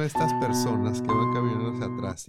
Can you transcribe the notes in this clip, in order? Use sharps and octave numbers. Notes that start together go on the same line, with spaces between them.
B2 A5
B2
B2
B2 C6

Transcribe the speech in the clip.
a estas personas que van caminando hacia atrás